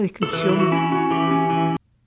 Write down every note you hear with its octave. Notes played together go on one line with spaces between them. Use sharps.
A4
E3 B4
E3 E4
F#4
C#4 E4
C#4 F#4
E3 G4
C#4
E3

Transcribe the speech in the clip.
descripción